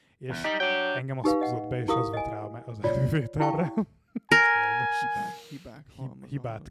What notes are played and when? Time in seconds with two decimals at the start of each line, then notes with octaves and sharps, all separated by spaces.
0.30 E2
0.44 G3 D#4 G4
0.60 F#3 D4 G5
1.24 D#4 G4 B4 F5
1.41 D#5 F#5
1.88 E4 G4 A#4 F5 D#6
2.14 D#5 G#5
2.84 F4 C#5 D5
3.40 E4 G4 F5 G5 A5 C#6
4.32 A#4 G#5